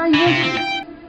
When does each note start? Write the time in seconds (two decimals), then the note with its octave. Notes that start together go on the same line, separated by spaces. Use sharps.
0.14 E3
0.26 C3
0.42 C4
0.57 G5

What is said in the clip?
أي مسلم.